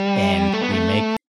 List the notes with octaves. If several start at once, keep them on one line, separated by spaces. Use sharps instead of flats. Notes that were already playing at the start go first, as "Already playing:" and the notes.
Already playing: G3
A3
B3
A3